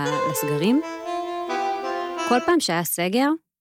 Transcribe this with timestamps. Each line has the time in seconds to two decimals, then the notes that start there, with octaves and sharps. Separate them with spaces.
0.05 B4
0.12 C5
0.35 A4
0.80 E4
1.03 F4
1.25 F4
1.49 B3 E4 G4
1.83 C4 F4
2.17 E4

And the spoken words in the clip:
לסגרים, כל פעם שהיה סגר,